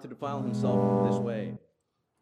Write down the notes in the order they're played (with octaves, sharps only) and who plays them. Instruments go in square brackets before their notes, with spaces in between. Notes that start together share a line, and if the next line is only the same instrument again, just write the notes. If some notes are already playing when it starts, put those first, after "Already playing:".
[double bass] B2 G#3
[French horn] G2